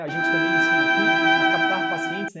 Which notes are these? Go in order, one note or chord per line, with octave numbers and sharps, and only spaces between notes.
E4 G5